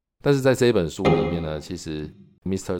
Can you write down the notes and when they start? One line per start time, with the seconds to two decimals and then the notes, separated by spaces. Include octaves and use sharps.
1.05 E2 C4 G#4